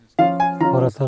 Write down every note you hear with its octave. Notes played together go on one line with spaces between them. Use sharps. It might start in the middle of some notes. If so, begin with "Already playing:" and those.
F3 C#4 F4 F5
G#5
F3 C#4 F4 A#5